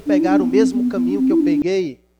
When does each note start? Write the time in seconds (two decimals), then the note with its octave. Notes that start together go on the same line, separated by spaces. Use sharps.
0.06 D4
0.20 E4
0.28 D4
0.42 B3
0.51 C4
0.73 B3
0.95 B3
1.10 D4
1.18 C4
1.30 E4
1.40 D4